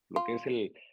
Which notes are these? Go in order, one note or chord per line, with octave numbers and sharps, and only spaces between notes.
F4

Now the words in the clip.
Lo que es el,